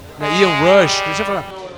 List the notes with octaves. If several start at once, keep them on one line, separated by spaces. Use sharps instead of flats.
G#3
G3